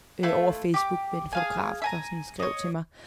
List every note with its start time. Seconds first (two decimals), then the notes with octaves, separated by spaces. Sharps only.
0.23 A3 E4 F4
0.74 G4 D6
1.33 G#4 F5 G#5
1.82 E5 G#5 A#5
2.39 C#5 D#5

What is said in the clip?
øh, over Facebook med en fotograf, der sådan skrev til mig.